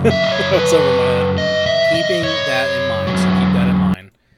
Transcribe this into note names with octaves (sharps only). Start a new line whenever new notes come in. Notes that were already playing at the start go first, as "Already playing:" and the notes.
Already playing: F#2 C#3
E5
D#5
C#5
B4
D#5
E5
D#5
C#5
B2 F#3
E2